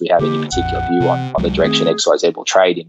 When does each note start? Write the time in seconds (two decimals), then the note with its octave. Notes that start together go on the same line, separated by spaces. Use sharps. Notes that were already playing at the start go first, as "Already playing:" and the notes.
0.19 D3 A#3 G4
0.52 A#1 F2 F#5
1.00 C3 C4
1.38 C2 F#3 G#3
1.63 D#3 A3 C4 G#4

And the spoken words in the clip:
we have any particular view on, on the direction XYZ will trade in.